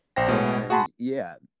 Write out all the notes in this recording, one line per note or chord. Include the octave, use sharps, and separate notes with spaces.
A#1 C5 G5 A#6
B2 G#3
F#4 G#4 F#5 A5 B5 C6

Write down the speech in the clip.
And yeah,